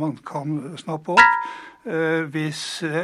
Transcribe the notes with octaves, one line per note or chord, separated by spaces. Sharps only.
A#5 B5 F6 G#6 A#6 B6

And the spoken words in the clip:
man kan snappe opp. Uh, hvis